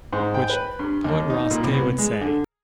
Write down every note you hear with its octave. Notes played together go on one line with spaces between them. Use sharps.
G#2
G5
B4
G2
D#2
D#4
A#2
C2
B3
G#3
D3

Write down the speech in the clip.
which poet Ross Gay would say